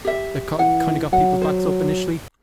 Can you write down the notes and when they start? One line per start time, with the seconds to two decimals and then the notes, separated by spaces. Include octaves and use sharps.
0.05 G4 E5
0.59 E3 F#5
1.13 F#3 F#5
1.42 C5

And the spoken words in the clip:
that kind of got people's backs up initially.